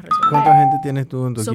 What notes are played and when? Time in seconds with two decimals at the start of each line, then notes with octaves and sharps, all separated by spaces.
0.11 D#6
0.23 E6
0.34 A5
0.46 G5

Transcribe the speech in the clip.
a resolver. ¿Cuánta gente tienes tú en tu equipo?